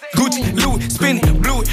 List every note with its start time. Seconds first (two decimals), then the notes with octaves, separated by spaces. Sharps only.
0.17 B3
0.41 G1 A2 F#3
0.53 F#3
0.68 D#1 G#1 A#2
1.00 F3
1.22 D#3